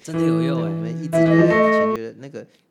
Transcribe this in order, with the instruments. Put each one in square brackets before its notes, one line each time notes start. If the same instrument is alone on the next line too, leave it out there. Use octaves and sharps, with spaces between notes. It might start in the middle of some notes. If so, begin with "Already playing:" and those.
[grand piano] E3
[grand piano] E3 [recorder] E5
[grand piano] E3 [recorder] D#5
[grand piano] F3
[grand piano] A3 [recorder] D#5
[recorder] D#5